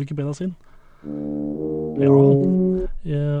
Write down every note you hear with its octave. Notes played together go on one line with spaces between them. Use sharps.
D2
D#2
C#3
F#3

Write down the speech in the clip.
Wikipedia sin. Ja. eh,